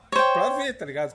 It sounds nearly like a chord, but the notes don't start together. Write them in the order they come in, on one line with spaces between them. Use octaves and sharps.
C#5 C5 G5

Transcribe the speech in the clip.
pra ver, tá ligado?